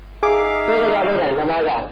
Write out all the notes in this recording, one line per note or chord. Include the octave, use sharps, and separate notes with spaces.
D#4 G#4 E5 F5 D6